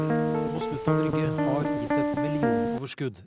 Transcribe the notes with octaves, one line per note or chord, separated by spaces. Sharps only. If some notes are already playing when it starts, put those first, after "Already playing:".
Already playing: D#3
A#3
A4
A4
D#3
D#3
D4
D4
D4
D4
A#3